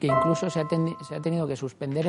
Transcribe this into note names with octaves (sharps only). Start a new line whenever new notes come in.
E5 C6